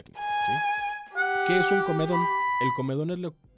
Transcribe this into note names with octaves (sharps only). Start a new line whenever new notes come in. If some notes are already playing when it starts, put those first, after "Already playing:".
G#5
G4 F#5
B5